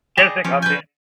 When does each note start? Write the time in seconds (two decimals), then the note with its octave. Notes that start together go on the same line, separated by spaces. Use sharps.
0.17 G#4 D5 D#5 G5
0.44 F3 C#4 G4
0.62 B4 G#5 G6